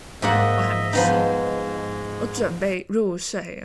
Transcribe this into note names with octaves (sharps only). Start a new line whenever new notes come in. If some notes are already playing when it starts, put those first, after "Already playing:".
G#2 A#3 D#5 E5 F#5
G#2 F3 B3 D#4